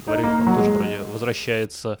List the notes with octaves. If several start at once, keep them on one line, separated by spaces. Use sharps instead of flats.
D#4
A#3
F#3
G#3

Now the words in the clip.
говорили, он тоже вроде возвращается.